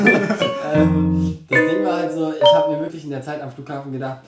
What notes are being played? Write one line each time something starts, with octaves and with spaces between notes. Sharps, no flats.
A6 D7
C#5 F#7
F2 D#3
D#4 B4 C5 A6 C#7
D5 A#5 G7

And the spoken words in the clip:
ähm, das Ding war halt so, ich habe mir wirklich in der Zeit am Flughafen gedacht,